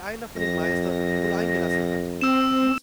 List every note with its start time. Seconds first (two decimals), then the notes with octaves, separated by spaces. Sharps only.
0.36 F2 A#6
2.21 C4 E6 E7